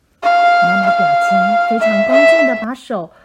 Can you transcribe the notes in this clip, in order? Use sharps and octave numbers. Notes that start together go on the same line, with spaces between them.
F5
F5
E5
E5